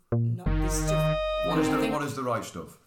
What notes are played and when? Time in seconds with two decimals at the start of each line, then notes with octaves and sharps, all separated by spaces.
0.12 A#2
0.46 F#1 D#3
0.88 D#5
1.55 D#3 C4